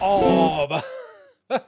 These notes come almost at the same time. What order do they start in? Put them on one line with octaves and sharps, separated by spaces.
E4 A4 C4 F#3